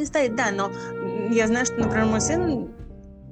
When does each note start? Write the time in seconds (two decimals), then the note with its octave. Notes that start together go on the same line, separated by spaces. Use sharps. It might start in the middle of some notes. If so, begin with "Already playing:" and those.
0.25 B1 A#4
1.80 D2 G2 C3